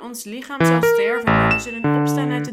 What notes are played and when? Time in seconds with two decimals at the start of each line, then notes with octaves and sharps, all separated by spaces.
0.60 E3
0.83 A#4
1.27 A1
1.51 E7
1.84 D3